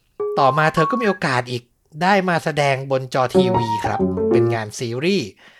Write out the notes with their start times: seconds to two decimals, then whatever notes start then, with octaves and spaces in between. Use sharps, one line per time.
0.20 G#4
0.40 C6
0.77 C#6
1.04 G#6
3.35 F#3
3.54 A#5
3.84 G5
3.99 F#2
4.17 A3
4.31 A#2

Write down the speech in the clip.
ต่อมาเธอก็มีโอกาสอีกได้มาแสดงบนจอทีวีครับเป็นงานซีรีส์